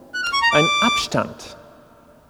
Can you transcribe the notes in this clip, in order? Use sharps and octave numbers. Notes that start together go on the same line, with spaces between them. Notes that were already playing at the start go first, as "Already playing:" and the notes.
F#6
F6
C#6
A#5
D6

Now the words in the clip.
einen Abstand